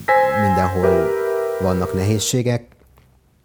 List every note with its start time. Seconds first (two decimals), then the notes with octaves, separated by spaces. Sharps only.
0.08 C5 G#5 E6 A#6 B6
0.83 G4 A#4 B4 E5